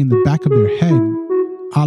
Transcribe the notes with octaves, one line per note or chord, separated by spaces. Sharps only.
F#4
G#4
E4
F#4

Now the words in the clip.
in the back of their head a